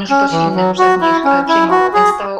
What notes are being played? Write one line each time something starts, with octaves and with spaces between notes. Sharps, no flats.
C#4
E3
F#3
F#4
E4
C#4
E4
F#4
G#4